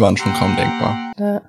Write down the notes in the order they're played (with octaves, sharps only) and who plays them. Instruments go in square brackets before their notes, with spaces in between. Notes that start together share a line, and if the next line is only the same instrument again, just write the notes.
[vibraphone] A#3 E6 [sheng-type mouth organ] G4 A#5 C6 [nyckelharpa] F#5 G5